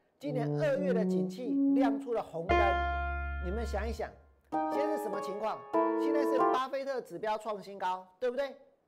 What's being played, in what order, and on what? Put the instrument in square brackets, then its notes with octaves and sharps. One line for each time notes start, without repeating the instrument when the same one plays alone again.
[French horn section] D3
F#3
C#4
[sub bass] C#2 [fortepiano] F4 F5
[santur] D#4 G5
G#4 D5
C#5
A3 E4 A4 A#4
F4 G4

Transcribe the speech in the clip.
今年二月的景气亮出了红灯，你们想一想，现在是什么情况？现在是巴菲特指标创新高，对不对？